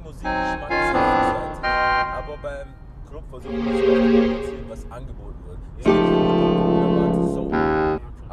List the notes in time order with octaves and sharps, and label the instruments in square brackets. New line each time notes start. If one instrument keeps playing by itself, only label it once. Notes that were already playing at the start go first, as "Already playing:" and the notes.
[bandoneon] F#3 C4 D#4 G#5
D#3 C#4 F4 F5 G#5
F2 A2 B3 C4 D4
D#3
B2 D#5 G5 C6 F6
[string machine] A#3 G4 G#4 C5 C#5
[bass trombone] C#2 [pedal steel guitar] F3 [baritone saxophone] A3 [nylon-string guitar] D#4 G4 A4
[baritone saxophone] D#2